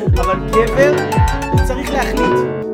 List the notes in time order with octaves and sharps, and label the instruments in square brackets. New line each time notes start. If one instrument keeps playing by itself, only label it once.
[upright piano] F#3 [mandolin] B4
[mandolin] C#5
[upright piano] C#3
[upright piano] G1 [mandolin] C#5
[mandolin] C#5
[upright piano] D3
[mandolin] E5
[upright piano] G2 [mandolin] G5
[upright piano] D3 [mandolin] A5
[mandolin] G5
[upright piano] C#4
[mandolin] A5
[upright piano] F#3
[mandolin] G5
[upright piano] E2
[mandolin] D5
[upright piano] G3
[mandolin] C#5
[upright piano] B2
[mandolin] B4
[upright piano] F#1